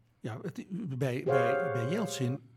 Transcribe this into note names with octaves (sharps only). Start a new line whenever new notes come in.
G4 G#4 C5 C#5 F5 F#5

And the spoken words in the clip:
Ja, het, bij, bij, bij Yeltsin,